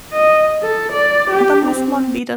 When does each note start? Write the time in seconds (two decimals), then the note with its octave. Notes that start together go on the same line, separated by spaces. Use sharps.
0.12 D#5
0.62 A4
0.92 D5
1.30 G4
1.65 C4